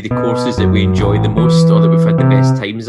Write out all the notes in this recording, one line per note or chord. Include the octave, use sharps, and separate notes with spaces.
B2
F#2
A1
E3
C3